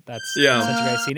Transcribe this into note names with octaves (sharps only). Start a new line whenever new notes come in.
G6
A#3 F6